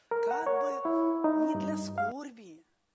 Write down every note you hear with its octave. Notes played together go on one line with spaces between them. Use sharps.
A#4
F#5
C#5
E4
D#4
G2
F5